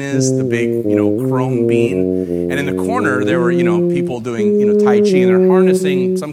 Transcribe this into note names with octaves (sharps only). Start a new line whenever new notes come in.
C3
A#2
G#2
C3
A#2
F#2
F2
F#2
G#2
F3
G#3
F#3
F#3